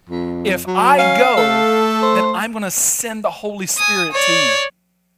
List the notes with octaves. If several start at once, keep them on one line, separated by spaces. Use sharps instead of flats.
F2
F#3
C#4 F5
A3 A4
C5
G#5 D#6
C#5 D5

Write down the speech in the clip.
If I go, then I'm going to send the Holy Spirit to you.